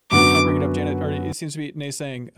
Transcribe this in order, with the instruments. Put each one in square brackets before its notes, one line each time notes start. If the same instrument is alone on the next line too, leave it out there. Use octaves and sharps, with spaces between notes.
[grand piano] F#2 D3 F#3 B3 F#4 [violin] D6